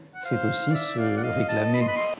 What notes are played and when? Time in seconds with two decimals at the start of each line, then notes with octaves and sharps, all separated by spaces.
0.15 F#5
0.25 C5 F5
0.74 D5 E5
0.99 F5
1.17 F#5
1.23 D#5 F5
1.49 A5
1.74 B5
1.81 C6
1.88 B5
1.96 C6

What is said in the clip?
c'est aussi se réclamer